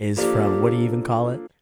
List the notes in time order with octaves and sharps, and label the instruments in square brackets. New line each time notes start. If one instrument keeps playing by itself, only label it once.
[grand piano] F3 A#3 D4 A4 [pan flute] G4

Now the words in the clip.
is from, what do you even call it?